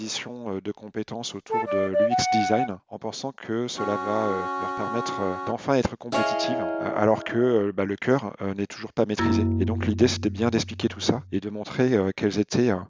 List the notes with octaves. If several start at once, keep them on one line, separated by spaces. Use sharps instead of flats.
A4
D5
D5
F#5
C#4 F#4
E4 G#4 A#4 C#5 D#5 F5
F#2 A#3 E4 E6 G#6 A#6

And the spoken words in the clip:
euh, de compétences autour de l'UX design en pensant que cela va euh, leur permettre euh, d'enfin être compétitives alors que bah, le cœur n'est toujours pas maîtrisé. Et donc l'idée c'était bien d'expliquer tout ça et de montrer quels étaient